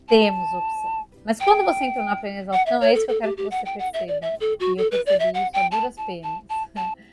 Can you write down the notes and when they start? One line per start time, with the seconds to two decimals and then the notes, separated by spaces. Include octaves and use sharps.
0.08 A5
1.40 G5
2.53 F#5
2.66 E5
2.81 C#5
2.94 A4
3.08 A4
3.23 G4
3.37 G4
3.51 F#5
3.65 G5
3.79 F#5
3.94 E5
4.08 D5
4.22 E5
4.40 A4
4.60 F#4
4.78 A4
4.91 B4
5.06 D5
5.20 E5
5.34 F#5
5.54 G5
5.71 A5
5.97 A5
6.23 A5
6.50 A5
6.76 A5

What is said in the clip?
Temos opção. Mas quando você entrou na plena exaustão, é isso que eu quero que você perceba. E eu percebi isso a duras penas.